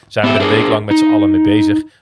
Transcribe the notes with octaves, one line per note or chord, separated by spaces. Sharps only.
B3 G4 E5
D4 G#4 A#4 C5
D#4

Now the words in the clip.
Zijn we er een week lang met z'n allen mee bezig.